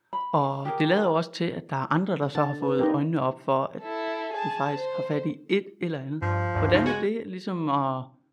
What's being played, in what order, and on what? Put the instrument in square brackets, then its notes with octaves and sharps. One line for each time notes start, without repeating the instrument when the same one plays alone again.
[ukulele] B5
G4 G#4 A#4
[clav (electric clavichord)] D3 [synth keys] A5
[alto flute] B4
[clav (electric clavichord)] A#3 G4 [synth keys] C4 D4 D#4
[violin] E4 A4
G#4 A5
C5
[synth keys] G2 [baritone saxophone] F3
[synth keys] D2 G2 F#3
C#3 D#4
[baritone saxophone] G#3 [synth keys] F#4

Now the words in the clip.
Og det lader jo også til, at der er andre, der så har fået øjnene op for, at du faktisk har fat i et eller andet. Hvordan er det ligesom at,